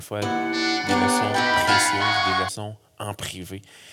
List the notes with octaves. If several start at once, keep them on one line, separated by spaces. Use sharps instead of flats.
D#2 E4 F#5
D4
B3 D4 G4 C#5 A#5
D#4 G4 E5 G5 B5
F4 F5 F#5 G#5 A5
G#3 C#6